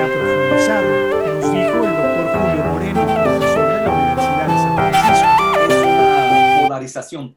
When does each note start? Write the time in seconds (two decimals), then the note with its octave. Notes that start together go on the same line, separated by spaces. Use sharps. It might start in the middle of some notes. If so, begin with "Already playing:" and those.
Already playing: C3 G4 C5
0.20 G2
0.51 D4
0.82 G3
1.12 A4 D5
1.21 E5
1.28 D5
1.42 D3 G5
1.55 E5
1.68 E4 D5
1.82 E5
2.03 C4
2.34 E2
2.64 E2
2.95 A3 G5
3.07 G5
3.16 E5
3.25 C3 D5
3.41 D5
3.56 A4 E5
3.86 E2 G5
4.17 C4 G5
4.47 E3 A5
4.77 C2 G5
4.93 G5
5.03 A5
5.08 C2 G5
5.24 A5
5.38 G3 D6
5.55 D5
5.69 C3 D5
5.84 G5
5.99 G4
6.30 C3